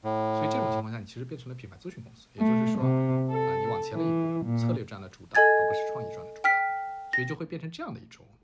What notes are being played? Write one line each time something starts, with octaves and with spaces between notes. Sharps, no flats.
A2
A3
C3
A4
E3
A#2
A4 D#5 G#5 G#6 A6
G5 F6 B6
A#6